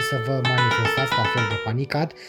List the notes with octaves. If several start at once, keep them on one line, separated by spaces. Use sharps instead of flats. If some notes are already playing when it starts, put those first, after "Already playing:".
Already playing: A4
A4
B4
A#4
A4
A#4
B4
A4
A#4
A#4